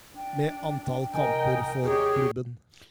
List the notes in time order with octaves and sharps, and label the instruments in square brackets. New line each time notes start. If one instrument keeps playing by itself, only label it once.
[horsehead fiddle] D4 [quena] G5
[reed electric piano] C3 G#5 [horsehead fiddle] A#4 G5 [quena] D#5
[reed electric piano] D#2 [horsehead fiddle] G4 C#5 [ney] G#4 [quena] D5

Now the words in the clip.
med antall kamper for klubben.